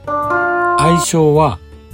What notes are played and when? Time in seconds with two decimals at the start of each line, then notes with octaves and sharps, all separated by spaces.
0.07 D4
0.30 F4